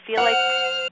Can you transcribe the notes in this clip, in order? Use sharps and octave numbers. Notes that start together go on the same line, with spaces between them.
C5 F#5 F6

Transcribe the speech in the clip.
feel like